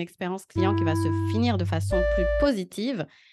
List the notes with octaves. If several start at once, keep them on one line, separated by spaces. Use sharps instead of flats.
G2 E4
A1 D5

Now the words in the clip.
expérience client qui va se finir de façon plus positive